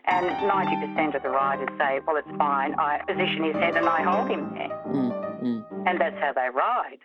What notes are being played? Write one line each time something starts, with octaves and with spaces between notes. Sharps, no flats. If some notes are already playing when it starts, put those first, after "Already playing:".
D#2 A#5
F#5
G5
A5
D#3 G3
A5
G5
D#2 F#5
D5
D#3 G3
C5
D#2
D#3 G3
D#2
D#3 G3
A1 D5
D5
C5
A2 G3 D4
C5
A1
D#5
A2 G3 D4
D#5
D5
A1 D#5
A2 G3 D4
D5